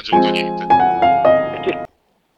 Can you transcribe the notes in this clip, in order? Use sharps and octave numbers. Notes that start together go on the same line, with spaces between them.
F3 G#3 C4 G#5
G#5
F#5
F5
D#5